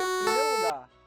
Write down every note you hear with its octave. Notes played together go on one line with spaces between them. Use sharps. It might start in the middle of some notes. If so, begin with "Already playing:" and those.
Already playing: F#4
A4